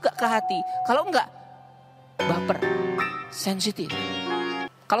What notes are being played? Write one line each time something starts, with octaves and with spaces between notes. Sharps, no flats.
F#5
F#2 B4 A5 C#7 G7
A1 C3 F#3 G4 A6
D#6 E6 A6 A#6 D7 E7
G2 F#3 A#3 C#4 A#4
F4 F#4 G#4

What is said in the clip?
gak ke hati. Kalau enggak baper, sensitif. Kalau